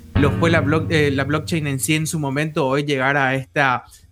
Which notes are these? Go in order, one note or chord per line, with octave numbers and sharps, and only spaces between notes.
F#2 A2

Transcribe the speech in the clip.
lo fue la, la blockchain en sí en su momento, hoy llegar a esta